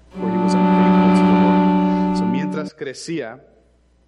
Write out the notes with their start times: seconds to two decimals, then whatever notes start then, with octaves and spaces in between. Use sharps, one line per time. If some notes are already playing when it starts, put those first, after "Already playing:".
0.16 F#3 G3 D4